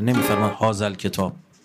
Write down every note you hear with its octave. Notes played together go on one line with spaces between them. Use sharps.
C#4 D4 G4 G#4 C5